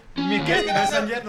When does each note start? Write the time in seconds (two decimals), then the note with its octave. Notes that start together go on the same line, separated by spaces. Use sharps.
0.18 C#4
0.38 D#2
0.54 G#4
0.69 G5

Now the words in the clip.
¿Mi ¿Quieres que no sea- Messenger.